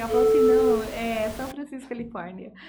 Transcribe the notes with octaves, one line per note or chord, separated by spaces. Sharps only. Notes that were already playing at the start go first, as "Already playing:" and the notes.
A4